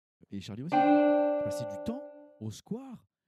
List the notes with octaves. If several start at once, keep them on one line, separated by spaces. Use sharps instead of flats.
D4 C5 G5